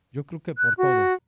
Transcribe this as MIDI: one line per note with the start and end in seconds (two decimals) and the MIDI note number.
0.58 0.73 90
0.78 1.14 66